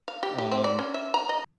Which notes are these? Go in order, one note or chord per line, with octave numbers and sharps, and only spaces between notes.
F5
G4
G4
C4
D5
C#4
E5
A#5
D#5